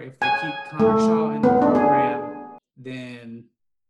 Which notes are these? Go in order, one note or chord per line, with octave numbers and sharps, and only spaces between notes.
G#5
A3
B3
D4
G#4